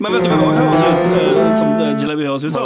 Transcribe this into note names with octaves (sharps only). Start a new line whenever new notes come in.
F#3
F3
D#3
D#3
D#3
E3
F3
F3
F#3
F#3
G3
A3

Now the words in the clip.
Men vet du hva det også høres ut eh, som eh, jalebi høres ut som?